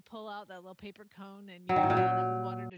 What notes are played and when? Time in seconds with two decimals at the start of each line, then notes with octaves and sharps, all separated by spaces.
1.69 F#3
1.76 D#3
1.83 A2
1.90 A#2
1.97 F#3